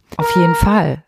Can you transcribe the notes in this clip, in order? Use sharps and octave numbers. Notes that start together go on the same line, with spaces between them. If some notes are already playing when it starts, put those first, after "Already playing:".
A#4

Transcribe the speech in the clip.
Auf jeden Fall.